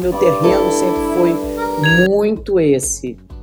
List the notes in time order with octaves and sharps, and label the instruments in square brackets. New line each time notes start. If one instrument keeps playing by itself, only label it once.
[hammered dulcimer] G2 D5
[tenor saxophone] E4 [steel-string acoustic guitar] A4
[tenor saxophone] A#4
[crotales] G#6 F7